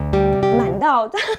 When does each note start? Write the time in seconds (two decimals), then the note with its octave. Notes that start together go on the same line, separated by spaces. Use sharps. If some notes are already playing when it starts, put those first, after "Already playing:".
Already playing: D2
0.13 G3 G4
0.33 C3
0.43 G4
0.52 D2